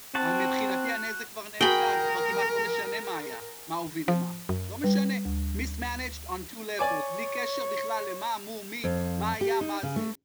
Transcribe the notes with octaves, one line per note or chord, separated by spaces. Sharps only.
C4 F#4 A5
F#4 G#4 A#4 G5 B5
F3
F#2
G3 B4
D2
C#5 D5 G#5 D6
F2
G4
D#4
C#3
A3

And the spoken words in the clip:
מבחינתי הנזק כבר נעשה, זה כבר כמעט לא משנה מה היה, מה הוביל למה. לא משנה. mismanaged on two levels, בלי קשר בכלל למה, מו, מי, מה היה, מה זה.